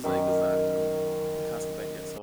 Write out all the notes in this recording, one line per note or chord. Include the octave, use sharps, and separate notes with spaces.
F#2 D#3